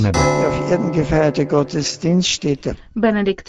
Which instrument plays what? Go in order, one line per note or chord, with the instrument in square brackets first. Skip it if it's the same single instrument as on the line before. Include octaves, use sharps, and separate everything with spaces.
[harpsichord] D2 C4 D4 B4 G#5 D6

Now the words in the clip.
nebe. Benedikt